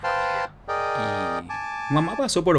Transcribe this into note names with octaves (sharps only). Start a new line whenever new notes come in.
B4 C5 F5 G5 A5 C6
G#4 A#4 D5 D#5 G5
G#5 A5 D6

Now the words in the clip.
familia? Y mamá pasó por